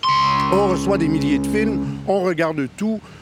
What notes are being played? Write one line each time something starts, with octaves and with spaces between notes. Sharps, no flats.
C#2 C6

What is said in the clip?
on reçoit des milliers de films, on regarde tout,